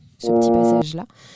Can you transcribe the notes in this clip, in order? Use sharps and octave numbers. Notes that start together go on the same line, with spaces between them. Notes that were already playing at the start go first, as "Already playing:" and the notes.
A#2